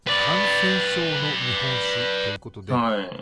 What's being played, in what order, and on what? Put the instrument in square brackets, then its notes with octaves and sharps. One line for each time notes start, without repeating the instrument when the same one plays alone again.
[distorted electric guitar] B4 D5